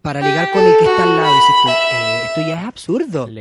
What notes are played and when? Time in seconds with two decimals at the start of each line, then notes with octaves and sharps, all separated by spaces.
0.22 G4
0.54 A4
0.84 F#4
1.23 B5
1.68 E5